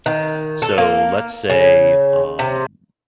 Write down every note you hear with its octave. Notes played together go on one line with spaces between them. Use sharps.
D#3
A4
A#3
C#3
C3